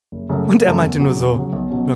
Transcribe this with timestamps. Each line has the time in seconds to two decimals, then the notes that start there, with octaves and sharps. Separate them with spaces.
0.12 F#1
0.29 F#2 C#3 A3
0.47 F#1
0.65 F#2 C#3 A3
0.82 E2
1.00 C#3 F#3
1.17 E2
1.34 C#3 F#3
1.53 B1
1.70 B2 F#3 C#4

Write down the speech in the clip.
Und er meinte nur so, ja,